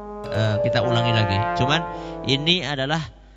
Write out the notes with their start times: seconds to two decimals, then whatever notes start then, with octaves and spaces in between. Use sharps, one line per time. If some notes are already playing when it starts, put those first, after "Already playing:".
Already playing: G#3
0.24 D3
0.34 E3
0.44 D3
0.79 F3
1.89 E3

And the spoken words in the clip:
uh, kita ulangi lagi. Cuman ini adalah